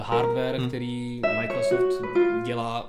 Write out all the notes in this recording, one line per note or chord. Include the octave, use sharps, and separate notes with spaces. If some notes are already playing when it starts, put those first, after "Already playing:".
A#4
E5
C#5
F#4
B4
F4